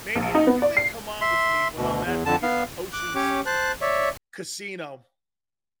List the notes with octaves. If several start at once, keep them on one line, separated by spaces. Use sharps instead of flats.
A#1
D#4
B3
D5
C7
E5 C6
D2 B2
E2
F2 D3 A5
B3 F5
D6 F#6
C#4 G4 C#5 D6
C5 A5 F#6
C#5 D5 E5